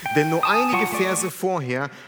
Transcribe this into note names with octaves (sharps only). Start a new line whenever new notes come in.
G5
G#5 A5 D#6
F#3 F4 F#5 C#6
A3 D5 C#6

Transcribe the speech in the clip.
Denn nur einige Verse vorher